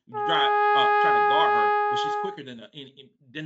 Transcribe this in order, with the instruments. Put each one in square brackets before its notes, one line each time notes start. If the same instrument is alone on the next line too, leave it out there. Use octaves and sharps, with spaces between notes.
[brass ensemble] G#4